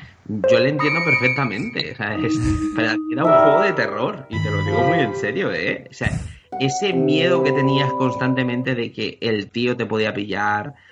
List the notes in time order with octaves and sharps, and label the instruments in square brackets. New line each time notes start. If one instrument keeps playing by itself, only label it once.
[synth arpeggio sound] C5
[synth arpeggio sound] B5 D#6 A#6 [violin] C#7 D7
[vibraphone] D#4
[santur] G3 A#4 E5
[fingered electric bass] G2 D#3 G#3 [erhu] B5
[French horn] F3 [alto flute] G4
[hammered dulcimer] F#5
C3
B5
D5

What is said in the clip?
yo le entiendo perfectamente. O sea, es, para era un juego de terror. Y te lo digo muy en serio, ¿eh? O sea, ese miedo que tenías constantemente de que el tío te podía pillar